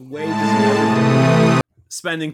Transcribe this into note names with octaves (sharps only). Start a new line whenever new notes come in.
A2 G#3 A5
C3 E3 A3 D#6